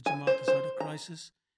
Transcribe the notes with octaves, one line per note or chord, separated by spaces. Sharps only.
G#5
C5
C5
A#5